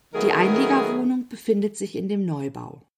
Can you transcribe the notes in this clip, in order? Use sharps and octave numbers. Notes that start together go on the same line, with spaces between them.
D#3 F#3 A3 B3 G#4 A#4